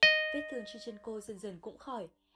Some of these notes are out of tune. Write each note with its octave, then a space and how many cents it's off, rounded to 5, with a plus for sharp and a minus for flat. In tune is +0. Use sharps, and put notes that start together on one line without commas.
D#5 -10